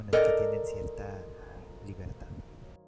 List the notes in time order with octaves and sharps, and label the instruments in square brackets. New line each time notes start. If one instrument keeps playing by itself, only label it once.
[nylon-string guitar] A4 A#4 D5 D#5